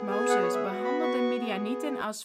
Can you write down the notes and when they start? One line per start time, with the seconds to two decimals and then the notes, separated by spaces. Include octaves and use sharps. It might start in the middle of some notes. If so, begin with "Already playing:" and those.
Already playing: B3 G#4
0.11 G#5
0.30 F#5
0.42 C#5
0.54 E5
0.66 B3 F#4 F#5
0.84 B5
1.03 C#6
1.40 B3 G#4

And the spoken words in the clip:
Mozes: Behandel de Midianieten als